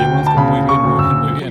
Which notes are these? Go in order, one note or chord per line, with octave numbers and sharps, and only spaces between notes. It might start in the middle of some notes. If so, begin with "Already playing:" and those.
Already playing: D2 G5
A5
C#3 B5
C#6
D2
E6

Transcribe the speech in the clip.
yo conozco muy bien, muy bien, muy bien.